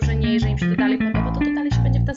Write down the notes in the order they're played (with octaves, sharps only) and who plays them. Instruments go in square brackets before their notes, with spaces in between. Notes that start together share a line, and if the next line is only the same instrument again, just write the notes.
[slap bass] C#2
A#3
C2
F3
C4
A3
A1
D4
A#1